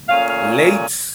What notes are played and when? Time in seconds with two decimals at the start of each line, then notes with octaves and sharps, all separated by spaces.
0.08 A#2 A3 C#4 F5
0.29 F5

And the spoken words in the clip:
Late